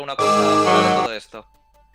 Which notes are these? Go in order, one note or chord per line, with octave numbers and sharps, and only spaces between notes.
G#2 D#3 G#4 D6 E6
F#3